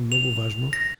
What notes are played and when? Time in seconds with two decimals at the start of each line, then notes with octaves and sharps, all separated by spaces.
0.12 F7
0.73 A#6